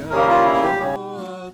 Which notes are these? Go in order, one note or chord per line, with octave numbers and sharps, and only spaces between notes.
C#3 G3 A#3 A#4
F4
E4
G4
C#3